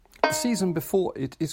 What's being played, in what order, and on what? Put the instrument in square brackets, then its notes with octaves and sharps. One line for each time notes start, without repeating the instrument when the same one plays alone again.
[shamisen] D#4